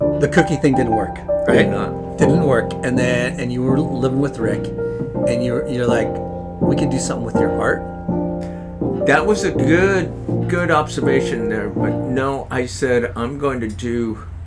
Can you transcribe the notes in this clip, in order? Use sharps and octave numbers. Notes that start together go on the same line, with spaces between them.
D2 D3 F3 D5
G5
D2 D3 F3 G5
G5
D5
F2 C3 G3 A#3 C5
F2 C3 G3 A#3
F1 F2 D3 F3
F1 F2 D3 F3 G4
G4
C2 A#2 F3 D4 A#4
A#4
C2 A#2 F3 D4 C5
D5
C5
A#4
F1 F2 F3 D4 A#4
F1 F2 F3 D4
F2 F3 D4 A#4
F2 F3 D4
A#1 A#2 G3 C4
D5
A#4
G4
A#1 A#2 G3 C4 A#4
A#1 A#2 F3
A#1 A#2 F3 A#4
A#4
A#1 A#2 F3 D4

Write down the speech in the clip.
the cookie thing didn't work, right? did not Didn't work, and then and you were living with Rick, and you're you're like, we could do something with your art. That was a good good observation there, but no, I said I'm going to do